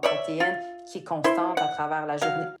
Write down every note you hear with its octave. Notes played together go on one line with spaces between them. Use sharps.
C#5 D5 E5
F4
E4 C5
F#5
F#3 F5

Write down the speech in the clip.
protéines qui est constante à travers la journée.